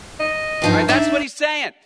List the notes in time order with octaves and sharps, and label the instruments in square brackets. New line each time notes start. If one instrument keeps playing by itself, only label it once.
[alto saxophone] D#5
[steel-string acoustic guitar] G2 F3 D#4
[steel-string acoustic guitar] D4 D#4 [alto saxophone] E5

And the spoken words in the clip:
All right, that's what he's saying.